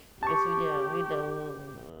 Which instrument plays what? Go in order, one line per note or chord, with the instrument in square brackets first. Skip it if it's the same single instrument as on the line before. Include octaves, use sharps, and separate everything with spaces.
[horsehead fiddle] G4 [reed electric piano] A5 C#6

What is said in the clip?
és ugye a videó